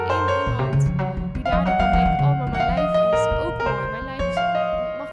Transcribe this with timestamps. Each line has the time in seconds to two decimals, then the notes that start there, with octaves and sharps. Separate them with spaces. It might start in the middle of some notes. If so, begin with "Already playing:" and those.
Already playing: F#2 F#4 A4 A#4
0.10 C5
0.28 C#5
0.46 A#2
0.59 C3
0.73 C#3
0.86 F3
0.99 F#3
1.17 F3
1.35 D#3
1.45 F5
1.52 F3 D#5
1.65 F#3 F#5
1.79 F#3 F5
1.93 F3 F#5
2.05 D#3
2.19 C#3
2.47 F#3
2.53 F3 F#5
2.60 D#3 F5
2.68 F3
2.77 D#5
2.94 D#5
3.13 A2 A#4
3.31 A#2
3.49 A#2
3.60 A#4
3.66 C3 C5
3.84 C#3
4.01 F#3
4.19 F3 C#5
4.37 F5
4.55 D#5
4.73 F3